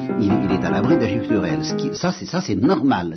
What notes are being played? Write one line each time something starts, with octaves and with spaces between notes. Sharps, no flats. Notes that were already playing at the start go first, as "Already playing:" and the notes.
Already playing: C3
G3
C2
C2
G3
C4
D3
D#4
D#3
G#3